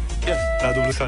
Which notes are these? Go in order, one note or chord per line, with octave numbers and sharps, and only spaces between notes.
E5